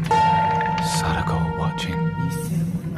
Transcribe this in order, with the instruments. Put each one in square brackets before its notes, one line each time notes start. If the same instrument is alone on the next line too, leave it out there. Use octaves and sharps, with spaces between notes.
[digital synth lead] A#4 [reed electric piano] A5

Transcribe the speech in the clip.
Sadako watching.